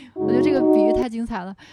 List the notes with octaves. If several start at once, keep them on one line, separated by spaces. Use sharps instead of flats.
F#2 C#3 G#3 D#4 F#4
D#4 F#4